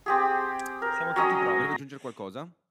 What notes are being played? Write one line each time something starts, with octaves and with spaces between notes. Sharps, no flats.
C4 G4 G#4
A#4
F#3 C#4 D#5 D#6